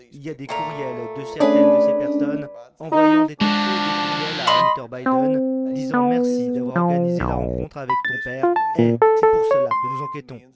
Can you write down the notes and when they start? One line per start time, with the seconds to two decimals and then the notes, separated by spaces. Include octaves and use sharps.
0.49 A#2 A3 A#5
1.40 A3 C#4 D4 G#4 B4 D5
2.92 D#4
3.41 F3 G#3 D4 F#4
4.47 D#5 B5 C6
5.06 C4
5.94 B3
6.76 F3
7.20 B1
7.90 B5
8.05 A6
8.43 F4
8.56 A5
8.79 A#2
9.02 A4
9.23 A4
9.51 C#5
9.71 C6